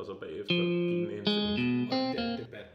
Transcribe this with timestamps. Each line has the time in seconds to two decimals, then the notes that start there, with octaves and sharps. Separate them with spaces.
0.50 F3
1.27 G#3
1.57 B2
1.92 C4
2.18 A#3